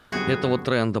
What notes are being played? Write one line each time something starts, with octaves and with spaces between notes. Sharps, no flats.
G1 F#2 D3 G3 B3 F#4 G#4